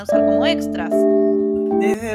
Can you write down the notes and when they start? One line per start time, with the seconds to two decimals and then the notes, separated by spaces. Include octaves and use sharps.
0.09 D5
0.12 A3 D4 A4 E5
0.92 A3 D4 G4 E5
1.71 A3 E4 G4 G5